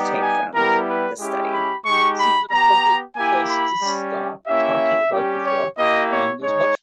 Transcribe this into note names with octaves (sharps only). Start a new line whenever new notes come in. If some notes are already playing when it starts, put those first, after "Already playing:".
Already playing: G3 B3 D#4 G4
G#5
G3 B3 E4 G4 A#4
B4
G#3 C#4 E4 G4
B5
G#3 D#4 G4 C#6
B5
B3 G4 A#5
A#3 E4 G4 G#5
B5
G3 C#4 G4
A#3 C#4 E4 G4 E5
G3 C#4 G4
C#5
A#3 E4 G4 D#5
C#5
G#3 D#4 C#5